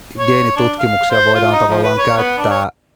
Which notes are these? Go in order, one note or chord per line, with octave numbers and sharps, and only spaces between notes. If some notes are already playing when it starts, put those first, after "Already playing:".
C#5
D4
F5
C5
F4
D#4
F3
B4
C#5
B3
D4
C#5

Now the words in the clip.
geenitutkimuksia voidaan tavallaan käyttää